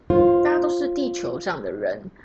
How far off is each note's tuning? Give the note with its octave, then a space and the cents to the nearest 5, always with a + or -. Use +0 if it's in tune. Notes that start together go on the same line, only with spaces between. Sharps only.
F4 +0 C5 +30